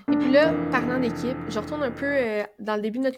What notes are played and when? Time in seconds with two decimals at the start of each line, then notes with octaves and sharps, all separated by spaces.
0.08 F1 D4
0.43 F2 E3 A#3
0.78 F1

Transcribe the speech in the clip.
Et puis là, parlant d'équipe, je retourne un peu euh, dans le début de notre